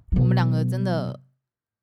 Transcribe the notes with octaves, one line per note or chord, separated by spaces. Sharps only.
B2 F#3